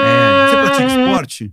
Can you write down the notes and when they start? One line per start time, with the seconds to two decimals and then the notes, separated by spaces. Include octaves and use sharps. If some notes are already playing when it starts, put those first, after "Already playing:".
Already playing: C#4
0.78 C4